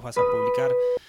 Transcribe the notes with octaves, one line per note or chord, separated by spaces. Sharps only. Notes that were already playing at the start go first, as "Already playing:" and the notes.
B4 D#6